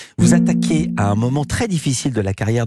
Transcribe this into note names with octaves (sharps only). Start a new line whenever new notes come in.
F3 A#3